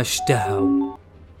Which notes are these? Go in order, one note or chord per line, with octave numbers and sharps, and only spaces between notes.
F#5
G4
C#4
A5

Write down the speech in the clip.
اشتهوا.